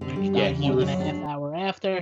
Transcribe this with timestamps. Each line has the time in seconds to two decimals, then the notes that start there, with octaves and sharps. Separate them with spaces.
0.01 D3
0.16 G3
0.45 E2
0.65 G#3
0.82 F#3
1.00 D4